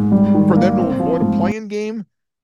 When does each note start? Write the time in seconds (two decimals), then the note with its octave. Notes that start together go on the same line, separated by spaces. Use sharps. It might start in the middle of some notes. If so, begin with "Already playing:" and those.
Already playing: G#2
0.12 G3
0.34 D#3
0.57 A#3
0.79 C4
1.00 F3
1.22 G#2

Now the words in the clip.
for them to avoid a play-in game,